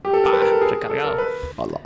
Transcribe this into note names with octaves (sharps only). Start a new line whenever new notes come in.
G4
A4
A#4
B4
A#4
A4
G#4
A4
A#4
B4